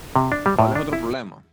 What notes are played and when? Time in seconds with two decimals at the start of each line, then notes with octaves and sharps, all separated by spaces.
0.16 C3
0.32 D4
0.46 G3
0.59 A2
0.75 D4
0.93 E4